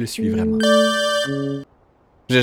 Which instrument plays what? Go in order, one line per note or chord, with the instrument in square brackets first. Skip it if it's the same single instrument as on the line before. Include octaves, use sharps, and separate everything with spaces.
[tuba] A3
[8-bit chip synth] D5 G6
[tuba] C#3